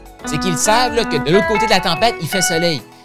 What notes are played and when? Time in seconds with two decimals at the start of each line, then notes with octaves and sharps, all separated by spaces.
0.24 B3
0.66 D4
0.97 B3
1.34 E4
1.55 A4
1.71 F#4
2.33 F#5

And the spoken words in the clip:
C'est qu'ils savent que de l'autre côté de la tempête, il fait soleil.